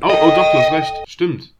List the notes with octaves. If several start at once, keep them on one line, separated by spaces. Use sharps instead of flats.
A4 D#5 G5